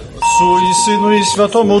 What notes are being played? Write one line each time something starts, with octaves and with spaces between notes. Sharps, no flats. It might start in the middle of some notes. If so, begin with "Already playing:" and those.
A#5